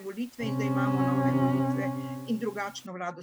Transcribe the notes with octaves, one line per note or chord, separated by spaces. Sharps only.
C3 C#4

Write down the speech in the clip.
volitve in da imamo nove volitve in drugačno vlado.